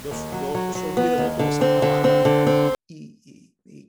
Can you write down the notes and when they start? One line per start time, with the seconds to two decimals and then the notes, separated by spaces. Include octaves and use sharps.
0.11 D#2
0.32 F#3
0.55 F#3
0.75 F#3
0.97 B3
1.18 D#2
1.39 D3
1.61 C4
1.82 D3
2.04 C4
2.25 D3
2.47 C4